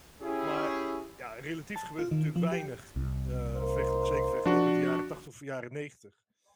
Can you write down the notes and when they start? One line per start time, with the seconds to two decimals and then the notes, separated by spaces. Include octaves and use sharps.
0.22 C#4 E4 G4 G#4
1.76 A5
1.99 F4
2.11 D#3
2.36 F3
2.52 G4
2.96 C2
3.55 A#3 D#4 C5
4.46 F3 D4 F#4